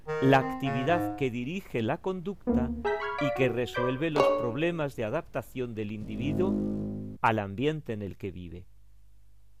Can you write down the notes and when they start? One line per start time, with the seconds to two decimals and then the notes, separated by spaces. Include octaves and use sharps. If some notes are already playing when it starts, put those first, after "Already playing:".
0.08 D#3
0.40 C4
0.64 C#3
0.88 G#2
2.47 D2 A#3 B3
2.85 G#4 E5 G#5 A#5 G6 B6
3.00 B5 C#6 F6 G#6
3.18 D5 F5 B6 D7
3.36 F#4
3.74 B4 C5 D5 B5 D6 G6
4.16 D3 D#4 C#5
6.00 G#1